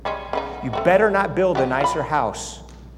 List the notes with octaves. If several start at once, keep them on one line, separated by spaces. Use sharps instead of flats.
G3 G#3 C#4
C#3 B3 D#4
A3 C4 F#4
F#4 G4 D#5
F4 B5